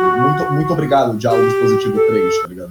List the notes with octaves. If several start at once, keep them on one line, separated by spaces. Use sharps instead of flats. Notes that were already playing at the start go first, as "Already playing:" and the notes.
Already playing: F#4
G4
A4